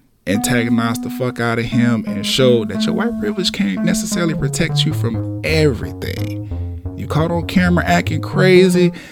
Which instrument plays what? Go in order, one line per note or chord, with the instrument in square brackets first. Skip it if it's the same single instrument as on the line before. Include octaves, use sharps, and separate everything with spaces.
[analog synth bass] B3
A3
G#3
A3
A3
A3
G#3
F3
D3
C#3
D3
A2
G#2
F2
F#2
G#2
F2
F#2
F#2
F#2
F2
F#2
A2
G#2
D3
F3
F#3
F3